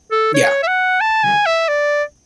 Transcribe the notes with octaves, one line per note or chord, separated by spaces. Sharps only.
A4
C#5
E5
F#5
A5
G#5
E5
D5